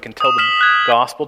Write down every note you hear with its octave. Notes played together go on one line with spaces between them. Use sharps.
D#6 E7
F6 B6 E7 F#7
F#6 G#6